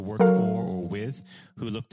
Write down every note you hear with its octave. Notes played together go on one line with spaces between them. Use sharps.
F#3 A4 A#4 F5